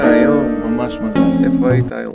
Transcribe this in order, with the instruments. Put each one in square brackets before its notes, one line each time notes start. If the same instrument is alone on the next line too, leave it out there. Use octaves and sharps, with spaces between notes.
[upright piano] A#3 D4 D#4 [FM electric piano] A4
[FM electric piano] F3 A3 C4 [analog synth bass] C#4
[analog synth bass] B2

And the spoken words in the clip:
היום? ממש מזל. איפה היית היום?